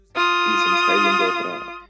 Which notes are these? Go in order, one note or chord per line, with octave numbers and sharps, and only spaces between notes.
F4 D#6